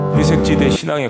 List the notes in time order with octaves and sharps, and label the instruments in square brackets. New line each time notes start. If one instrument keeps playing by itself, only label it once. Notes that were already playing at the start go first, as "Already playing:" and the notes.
Already playing: [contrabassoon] G2 [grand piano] D3
[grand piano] D#2
D#2